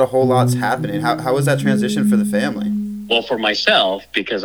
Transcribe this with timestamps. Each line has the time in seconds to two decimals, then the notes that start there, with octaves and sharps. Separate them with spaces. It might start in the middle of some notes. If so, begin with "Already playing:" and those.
0.22 B2
0.78 D#3
1.35 C#3
1.62 G#3
2.18 G#3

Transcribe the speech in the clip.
a whole lot's happening. How how was that transition for the family? Well, for myself, because